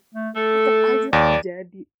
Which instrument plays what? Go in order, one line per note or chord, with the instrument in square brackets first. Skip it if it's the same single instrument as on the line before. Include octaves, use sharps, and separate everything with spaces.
[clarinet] A3
[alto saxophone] A3 [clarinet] A4
[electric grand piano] D#2 [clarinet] D5